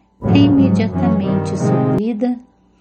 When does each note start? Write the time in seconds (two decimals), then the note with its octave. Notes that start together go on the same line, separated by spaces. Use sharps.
0.21 G1 D#2 A2 C#3 F3 F#3
0.52 G#2 F#3
0.89 F#2 E3 F#3 C#4
1.21 G2 C3 D#3 G3
1.57 A2 C3 D#3 F3 G#3 C4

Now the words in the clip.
é imediatamente suprida